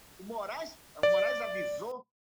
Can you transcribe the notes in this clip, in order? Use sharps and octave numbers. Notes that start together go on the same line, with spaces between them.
D5